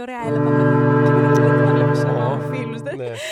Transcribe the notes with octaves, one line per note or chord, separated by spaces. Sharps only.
B2 D3